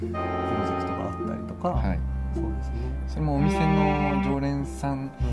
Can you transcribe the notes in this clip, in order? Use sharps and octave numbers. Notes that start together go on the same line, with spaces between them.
F#2 A2 C4 F4 D#5
G3